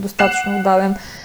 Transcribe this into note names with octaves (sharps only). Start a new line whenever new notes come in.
F#5 F#6 C7 E7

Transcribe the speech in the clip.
достатъчно отдаден